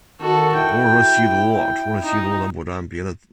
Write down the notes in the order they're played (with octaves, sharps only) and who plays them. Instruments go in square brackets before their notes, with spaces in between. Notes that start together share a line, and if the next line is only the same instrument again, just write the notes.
[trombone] D#3 [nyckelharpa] F#4 A4
[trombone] E4 [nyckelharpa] G5
[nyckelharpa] D#4